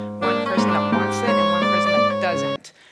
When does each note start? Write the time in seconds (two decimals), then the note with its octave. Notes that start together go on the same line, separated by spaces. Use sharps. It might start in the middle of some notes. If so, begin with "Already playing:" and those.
Already playing: G#2
0.22 A#3 D4
0.46 C#4
0.57 G#2
0.69 D4
0.92 G#2 G4
1.27 G#2 C#5
1.62 G#2 D5
1.85 D5
1.97 G#2
2.09 C#5
2.32 C#3